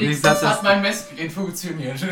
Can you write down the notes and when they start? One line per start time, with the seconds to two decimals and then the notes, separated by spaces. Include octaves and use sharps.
0.24 D5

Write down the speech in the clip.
wenigstens hat mein Messgerät funktioniert.